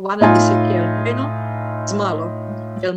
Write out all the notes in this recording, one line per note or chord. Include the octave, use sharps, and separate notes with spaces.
A2 D#4 F4 G#5